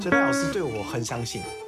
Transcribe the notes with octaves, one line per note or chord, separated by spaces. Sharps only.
C#4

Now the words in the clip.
所以赖老师对我很相信，